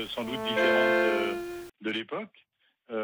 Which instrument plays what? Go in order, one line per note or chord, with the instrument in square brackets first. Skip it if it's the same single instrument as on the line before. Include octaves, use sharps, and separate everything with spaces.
[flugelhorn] A3
[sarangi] F4 [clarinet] C5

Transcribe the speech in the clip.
sans doute différente de l'époque,